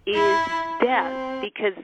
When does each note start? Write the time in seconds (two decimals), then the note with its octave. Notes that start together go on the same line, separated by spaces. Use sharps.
0.14 E4
0.88 C4